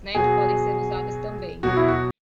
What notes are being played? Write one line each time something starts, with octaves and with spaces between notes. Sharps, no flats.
B2 F#3 G#4
B2 F#3 F#4
E4
F#4